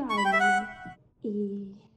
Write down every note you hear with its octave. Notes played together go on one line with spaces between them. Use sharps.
C#6
B5
G5
E5
F#5